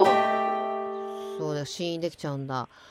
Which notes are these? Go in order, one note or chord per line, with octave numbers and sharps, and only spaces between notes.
A3 G4 D#5 E5 G5